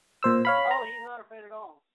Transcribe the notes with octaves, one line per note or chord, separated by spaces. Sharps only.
A#2 C5 E6
C#5 F5 B5
A#5